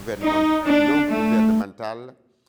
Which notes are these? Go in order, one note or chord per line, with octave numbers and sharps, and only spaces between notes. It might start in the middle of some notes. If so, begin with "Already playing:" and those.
D#4
D4
A3